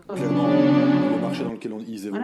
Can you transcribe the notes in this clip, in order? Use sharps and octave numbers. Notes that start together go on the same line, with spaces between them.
C#3 F#3 B3 C#4 D4